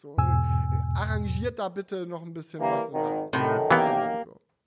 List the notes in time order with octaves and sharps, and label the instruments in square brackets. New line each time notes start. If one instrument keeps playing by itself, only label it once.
[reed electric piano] E2 G#2 B2 G#5 E6
[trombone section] E3 G3 A#3
G#1 D#3
[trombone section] F#2 D#3 [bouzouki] A2 [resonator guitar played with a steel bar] C3
[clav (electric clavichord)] E3 B3 [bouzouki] A#3 [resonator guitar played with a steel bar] G4